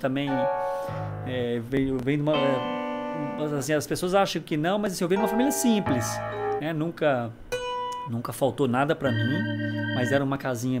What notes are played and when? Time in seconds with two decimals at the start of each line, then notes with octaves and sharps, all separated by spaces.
0.27 A#4 C#5 D5 F#5 G#5 A5
0.88 G#1 G#2
2.34 B3 D4 C5
5.16 G4 A#4 E5 G#5
5.86 A1
6.32 G#4 G5
7.52 B4
9.06 A2 D4 A#5 G6